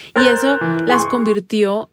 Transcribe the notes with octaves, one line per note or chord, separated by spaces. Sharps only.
A#4 C5 C6 F#6 G6 A6
E3
G#4 C6 C#6